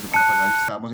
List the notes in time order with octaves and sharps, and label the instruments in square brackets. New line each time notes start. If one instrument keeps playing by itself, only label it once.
[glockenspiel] A5 F#6 C#7